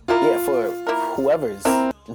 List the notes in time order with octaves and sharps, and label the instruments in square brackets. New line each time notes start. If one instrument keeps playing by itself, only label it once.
[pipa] A#3 E4 A#4 [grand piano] F4
[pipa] A#3 E4 A#4
[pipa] A#3 E4 A#4 [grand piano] C4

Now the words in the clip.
yeah, for whoever's